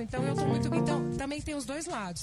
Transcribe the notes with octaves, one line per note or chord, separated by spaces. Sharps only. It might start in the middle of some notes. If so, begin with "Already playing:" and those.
C3 E3 A#3 G4
A4
G4
C3 G3 A#3
E4
D3 F3 A#3 F4
F4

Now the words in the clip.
Então, eu tô Entendi. muito. Então, também tem os dois lados.